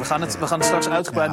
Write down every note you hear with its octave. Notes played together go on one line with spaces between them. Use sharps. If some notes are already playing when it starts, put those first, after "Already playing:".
Already playing: C#2 B2 B3
D#3 A#3 E4 A#4 E5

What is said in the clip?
We gaan, het, we gaan het straks uitgebreid Ja.